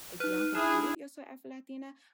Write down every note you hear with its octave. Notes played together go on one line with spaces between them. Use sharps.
D#4 B4 F6
D4 E4 G#4